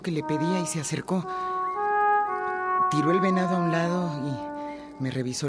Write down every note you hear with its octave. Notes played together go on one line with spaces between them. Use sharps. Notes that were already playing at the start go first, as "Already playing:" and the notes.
D#4
F#4
G#4
F#4
F#4
F4
D4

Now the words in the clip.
que le pedía y se acercó. Tiró el venado a un lado y me revisó